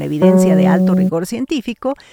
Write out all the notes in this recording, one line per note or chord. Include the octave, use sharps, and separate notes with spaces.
F#3